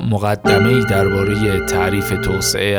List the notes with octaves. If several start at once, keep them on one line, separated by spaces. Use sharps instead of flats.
A#1 A3 G4 F6 F#6 C7